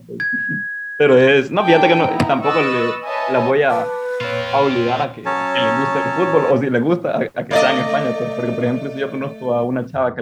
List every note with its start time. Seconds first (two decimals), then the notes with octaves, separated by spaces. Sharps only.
0.20 G#6
1.64 D4 G4 A#4 G5 A5
2.05 B3 D#4 E4 A#5
2.42 B4 D#5 C#6 E6 F#6 A6
3.06 B4 C#5 D#5 E5 G#5 A5
3.71 B4 A5 D6
4.21 A#2 C4 F4 C#5
5.25 F#3 C#4 C#5 A5
7.51 A3 D5 D#5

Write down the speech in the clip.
Pues. Pero es, no, fíjate que no, tampoco le, las voy a, a obligar a que, a que le guste el fútbol, o si le gusta, a, que sea en España, pues, porque por ejemplo, si yo conozco a una chava que